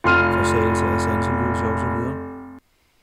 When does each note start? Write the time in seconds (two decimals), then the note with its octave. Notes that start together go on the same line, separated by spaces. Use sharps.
0.04 F1 F4 C6 F6 D#7